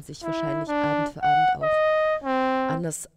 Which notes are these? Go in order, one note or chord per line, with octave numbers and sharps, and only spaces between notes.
E4
D4
F#5
D#5
C4